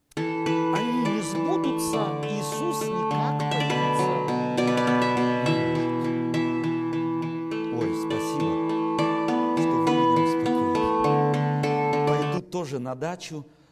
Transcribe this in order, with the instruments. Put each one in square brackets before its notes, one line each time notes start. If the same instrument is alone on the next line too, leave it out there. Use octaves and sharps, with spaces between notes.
[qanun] E3 A4
E3 B4
E3 B4
E3 D5
E3
A3
D3 D5
A3
A3
A3
D3
D3
E5
D5
B2 B4
F#3
B2
B2 D5
B4
D5
B3
E5
B2
E3 E5
E3
E3
E3 E5
E3
E3
E3
A3
E3
A3 D5
E3
A3
E3 D5
B3
E3
B3 B4
E3
B3
A3
D3
D3
D3 A4
D3
D5
A3